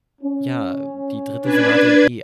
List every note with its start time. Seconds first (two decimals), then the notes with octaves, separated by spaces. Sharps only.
0.21 C#4
1.41 D4 B4 G#6